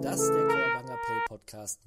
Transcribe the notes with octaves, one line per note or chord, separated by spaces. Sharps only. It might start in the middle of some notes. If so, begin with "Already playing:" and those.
Already playing: C#3 E3 A3
A4
A#4
A#4